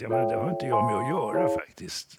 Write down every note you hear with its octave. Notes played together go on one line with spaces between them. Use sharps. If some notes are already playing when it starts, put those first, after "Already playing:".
F4 A4 C#5 E5 G5
C5 E5 G#5 C6
E4 G#4 C#5 F5 A5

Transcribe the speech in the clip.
Jag menar, det har inte jag med att göra faktiskt.